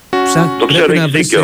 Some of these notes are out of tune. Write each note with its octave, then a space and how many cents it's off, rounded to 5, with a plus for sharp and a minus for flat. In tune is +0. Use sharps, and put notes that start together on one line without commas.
C#4 +15 F#4 +0